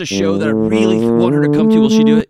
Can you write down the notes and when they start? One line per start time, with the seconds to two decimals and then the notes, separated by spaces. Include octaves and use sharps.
0.11 G2
0.41 A2
0.71 A2
1.00 A#2
1.30 D3
1.60 A3
1.89 A3